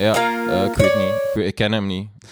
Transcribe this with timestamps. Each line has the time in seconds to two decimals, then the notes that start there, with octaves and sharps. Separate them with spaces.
0.14 A#3 F4 A#4 F5
0.80 C#5 D5